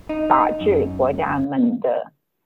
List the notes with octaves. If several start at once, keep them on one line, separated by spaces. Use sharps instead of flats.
D#4
F#2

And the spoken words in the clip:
法治国家们的